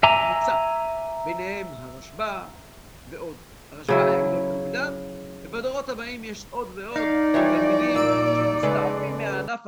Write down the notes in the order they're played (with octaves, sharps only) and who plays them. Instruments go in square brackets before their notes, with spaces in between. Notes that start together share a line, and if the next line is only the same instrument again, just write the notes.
[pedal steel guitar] E5 G#5 A#5 D6
[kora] C#3 F#3 E4
[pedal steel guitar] D#4 [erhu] D5 [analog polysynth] F5
[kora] E3 F3 G3 [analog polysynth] C#5
[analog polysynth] A#2 E6 D7 [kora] A#3
[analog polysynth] C#3 A4 B4 [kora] G#3